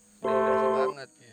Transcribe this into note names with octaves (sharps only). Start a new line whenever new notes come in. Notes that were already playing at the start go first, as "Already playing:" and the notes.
A3 G4 C5 C6